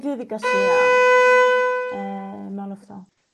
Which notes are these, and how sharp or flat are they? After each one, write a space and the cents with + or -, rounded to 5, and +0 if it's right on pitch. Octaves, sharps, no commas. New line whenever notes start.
B4 +25